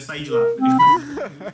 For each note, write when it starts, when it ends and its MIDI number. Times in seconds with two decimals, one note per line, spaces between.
0.28 0.51 70
0.57 0.75 60
0.79 0.93 83